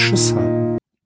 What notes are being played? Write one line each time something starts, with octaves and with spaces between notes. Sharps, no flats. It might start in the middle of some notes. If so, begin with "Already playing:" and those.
Already playing: A#2 A#3
D#3
D#4